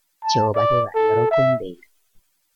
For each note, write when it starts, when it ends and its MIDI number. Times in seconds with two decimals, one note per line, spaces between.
0.24 0.46 81
0.55 0.83 74
0.95 1.26 69
1.31 1.54 76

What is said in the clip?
帳場では喜んでいる。